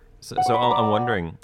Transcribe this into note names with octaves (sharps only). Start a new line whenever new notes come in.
F#5
C#6
B5
A#5
D5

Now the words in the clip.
So, so I'm wondering,